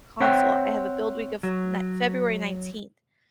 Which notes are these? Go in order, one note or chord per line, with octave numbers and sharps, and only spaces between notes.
C4 C#5 E5 F#5 G5
F#3